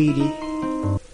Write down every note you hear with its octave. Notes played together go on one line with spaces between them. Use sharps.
E4
D#4
C6
C4
G2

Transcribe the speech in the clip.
일이